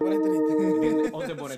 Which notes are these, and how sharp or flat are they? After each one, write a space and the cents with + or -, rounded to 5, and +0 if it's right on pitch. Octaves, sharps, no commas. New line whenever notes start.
D#4 +0 A#4 -30